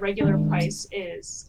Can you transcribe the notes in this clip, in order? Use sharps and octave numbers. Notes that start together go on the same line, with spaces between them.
D#3 G#3 D4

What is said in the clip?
regular price is